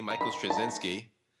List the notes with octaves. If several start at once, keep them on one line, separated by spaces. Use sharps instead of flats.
A#5
D#3 B5
D#3
A5
A#5
A3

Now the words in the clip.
Michael Straczynski